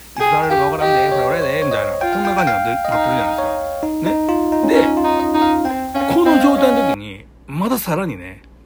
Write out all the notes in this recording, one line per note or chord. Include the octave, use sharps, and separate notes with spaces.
G#5
G#4 G5
G5
G4 F5
G4 D#5
C#5
C5
C#5
C#5
D#5
F4 G5
F5
G5
G5
F5
D#5
D#4 F5
C#5
D#4
D#4
F4
D#4
C#4
C#4 D#4
F4
D#4
D#5
D#4
F5
C4 G5
C#4 F5
C4 D#5
F5
D#5
C#4 C#5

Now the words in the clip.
いつ倒れるかわからんで、フラフラで、みたいな。こんな感じになってる、なってるじゃないですか。ね。で、この状態の時に、まださらにね、